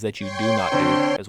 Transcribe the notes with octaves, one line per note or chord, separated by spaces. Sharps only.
C#5 G5 C6
D3 C4